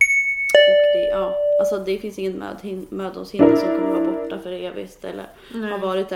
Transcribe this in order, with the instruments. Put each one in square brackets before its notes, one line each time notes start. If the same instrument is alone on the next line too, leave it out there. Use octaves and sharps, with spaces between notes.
[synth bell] C#7
D5
[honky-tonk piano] D4 E4 A#4